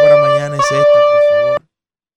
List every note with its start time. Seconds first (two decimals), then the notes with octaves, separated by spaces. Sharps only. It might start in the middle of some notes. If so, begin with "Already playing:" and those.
Already playing: D5
0.59 C#5
0.64 D5